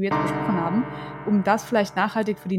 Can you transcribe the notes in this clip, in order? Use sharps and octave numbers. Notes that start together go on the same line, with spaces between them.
C2 D3 D#4 A#5 C6 D6